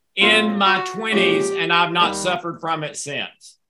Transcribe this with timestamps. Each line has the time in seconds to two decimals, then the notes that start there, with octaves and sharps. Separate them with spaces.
0.21 A#2 F#3 A3 C4 F4
0.66 F#4
1.11 A#2 F3 G#3 C#4 G4
2.01 D#2 D#3 G3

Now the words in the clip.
in my 20s, and I've not suffered from it since.